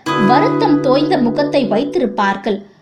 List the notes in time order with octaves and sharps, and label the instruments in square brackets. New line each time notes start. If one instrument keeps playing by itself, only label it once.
[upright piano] D3 [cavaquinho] E4 D#6 [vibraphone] F#4 B4